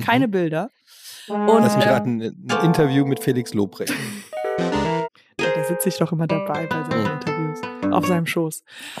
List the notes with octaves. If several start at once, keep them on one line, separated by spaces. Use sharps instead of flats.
G#3
A3 B3 C5 D5 F5 G#5
D#5 F#5
G4 A4 B4
F3 C4
C#2 G#3 D4 A#5
E3 A#4 E5 A#5
G#4 A#4 C5
G3
C5
B3
C4
B3
A4
B3
G2
C#5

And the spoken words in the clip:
keine Bilder. Und, Lass mich äh, raten, ein Interview mit Felix Lobrecht. da, da sitze ich doch immer dabei bei seinen mhm. Interviews, auf seinem Schoß.